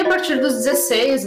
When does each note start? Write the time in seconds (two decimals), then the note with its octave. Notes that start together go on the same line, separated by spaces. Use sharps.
0.05 F4 D#5
0.37 C5
0.72 F4